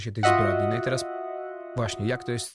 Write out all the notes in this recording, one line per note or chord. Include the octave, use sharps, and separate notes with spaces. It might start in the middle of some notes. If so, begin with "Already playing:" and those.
F4 F#4 D#5 E5 F#5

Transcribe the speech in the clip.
się tych zbrodni. No i teraz właśnie, jak to jest z